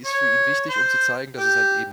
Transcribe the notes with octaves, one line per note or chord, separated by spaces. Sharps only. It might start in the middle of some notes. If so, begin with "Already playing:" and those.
C#5
C5
G4